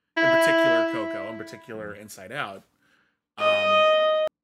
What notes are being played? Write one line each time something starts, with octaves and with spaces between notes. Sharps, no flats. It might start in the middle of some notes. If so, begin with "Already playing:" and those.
E4
D#5